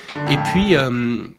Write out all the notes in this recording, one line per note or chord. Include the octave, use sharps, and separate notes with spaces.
D3
F2
A2